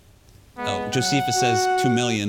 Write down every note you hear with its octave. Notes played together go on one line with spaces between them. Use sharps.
G#3 B3
F#3 F#5
F#4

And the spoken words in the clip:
Oh, Josephus says two million.